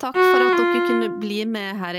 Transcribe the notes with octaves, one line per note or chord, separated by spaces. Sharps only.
F#4
F4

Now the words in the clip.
takk for at dere kunne bli med her